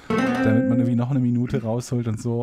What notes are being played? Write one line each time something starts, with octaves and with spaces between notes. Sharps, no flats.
A3
C4
B3
C4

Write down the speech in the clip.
damit man irgendwie noch eine Minute rausholt und so.